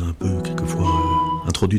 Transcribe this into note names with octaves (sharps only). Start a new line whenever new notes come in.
E3 F#3 B3
E2 D#3 B5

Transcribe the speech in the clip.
a un peu quelquefois euh, introduit